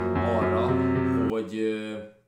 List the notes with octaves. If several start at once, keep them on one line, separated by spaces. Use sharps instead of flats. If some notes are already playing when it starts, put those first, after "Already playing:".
Already playing: F#2 F3 A#3
F#2
F#2
C3
C3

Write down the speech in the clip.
arra, hogy,